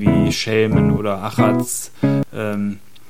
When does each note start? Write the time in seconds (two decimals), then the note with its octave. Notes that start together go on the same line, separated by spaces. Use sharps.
0.06 E2 C#3 G#3 B3 E4
0.71 E2 C#3 G#3
1.38 B2 B3 E4
2.03 C#3 G#3 C#4